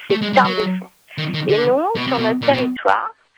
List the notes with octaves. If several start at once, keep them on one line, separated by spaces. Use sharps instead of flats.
A3
G#3
G3
F#3
D#3
D#3
D3
B2
C3
B2
A#2
B2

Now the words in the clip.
C'est indécent. Et nous, sur notre territoire,